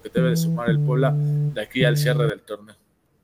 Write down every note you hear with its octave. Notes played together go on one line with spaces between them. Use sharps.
E3
E3
D3
D3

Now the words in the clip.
que debe de sumar el Puebla de aquí al cierre del torneo.